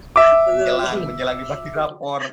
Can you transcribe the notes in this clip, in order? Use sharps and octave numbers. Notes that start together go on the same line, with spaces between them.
E5 D6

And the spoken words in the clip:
menjelang, menjelang dibagi rapor.